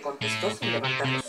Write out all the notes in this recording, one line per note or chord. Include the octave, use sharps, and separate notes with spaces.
A2
A#2
C3
C3